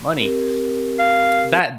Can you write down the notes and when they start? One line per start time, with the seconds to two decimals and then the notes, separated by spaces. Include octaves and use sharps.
0.20 C4 G4 A#4
0.99 F5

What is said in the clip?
money, that